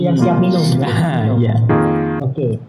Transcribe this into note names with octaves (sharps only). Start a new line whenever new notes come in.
C3 G3 A#3 F4
F2 D#3 A#3 F4 G#4